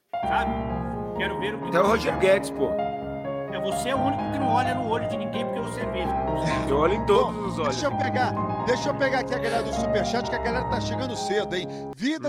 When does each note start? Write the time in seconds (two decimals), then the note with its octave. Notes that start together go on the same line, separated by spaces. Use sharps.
0.13 F5
0.23 C2 G5
0.46 A#2
0.69 F3 G#5
0.93 G#3
1.16 D#2 A#5
1.39 C#3
1.62 F3 A#5
1.86 D#2
2.08 C#2 G#5
2.31 C#3
2.55 G#3 D#5
2.78 C#2 F5
3.02 C#2
3.24 C#3 C#5
3.48 G3 D#5
3.71 C#2 F5
3.95 G#1 G5
4.18 G#2 G#5
4.41 F3 G5
4.64 G#1 F5
4.87 A#1 D#5
5.11 A#2 C#5
5.34 G3 C5
5.57 A#1 A#4
5.81 C2 C5
6.00 G#5
6.05 C3 G5
6.27 D#3 A#5
6.50 C2 C6
6.74 A#1 A#5
6.87 G#5
6.97 A#2 A#5
7.20 F3 C6
7.44 A#1 A#5
7.67 A#1 G#5
7.91 G#2 G5
8.14 G3 G#5
8.37 A#1 C6
8.49 G#5
8.60 C#2 A#5
8.83 C#3 G#5
9.06 G#3 C5
9.30 C#2 C#5
9.53 C2 C#5
9.73 F5
9.76 A#2 D#5
10.00 G3 F5
10.23 C2 A#5
10.46 A#1 A#5
10.70 G#2 A#5
10.93 F3 G#5
11.16 G#3 G5
11.39 C#2
11.62 C#3